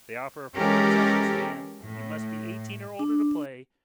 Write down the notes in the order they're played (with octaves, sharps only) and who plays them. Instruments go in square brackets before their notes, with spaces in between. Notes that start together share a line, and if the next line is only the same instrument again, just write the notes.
[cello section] E3 G#3 C#4 G4 A4 A#4
A2
[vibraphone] D4